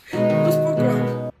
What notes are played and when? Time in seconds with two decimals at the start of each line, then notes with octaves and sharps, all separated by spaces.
0.13 B2 F#3 G#3 D#4
0.30 D#3
0.45 F#3
0.77 B2 F#3 G#3 B3
0.92 C#4
1.07 D#4